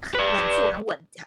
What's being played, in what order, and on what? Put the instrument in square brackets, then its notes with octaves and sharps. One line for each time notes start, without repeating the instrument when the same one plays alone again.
[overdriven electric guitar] B4 D5